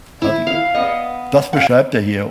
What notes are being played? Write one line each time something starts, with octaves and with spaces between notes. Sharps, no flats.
E4
F5
B3 D#5
F5 F#5